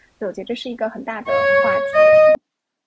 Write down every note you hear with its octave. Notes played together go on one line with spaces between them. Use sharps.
C#5
D#5